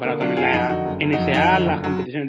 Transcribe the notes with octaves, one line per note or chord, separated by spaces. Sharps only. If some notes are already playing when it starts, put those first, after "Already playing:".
D3 A#3
F#3 D4 F4
F#1 F4 G#4
F2 D#4 F#4
D3 D#4 F#4
F#1
F#1
D#4 F#4
F2
F2 D#4 F#4
D3
F#1
F#3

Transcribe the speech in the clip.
parado también la NSA, las competiciones